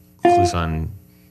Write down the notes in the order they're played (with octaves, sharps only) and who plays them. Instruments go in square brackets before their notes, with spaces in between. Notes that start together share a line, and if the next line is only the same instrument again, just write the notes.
[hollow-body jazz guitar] F4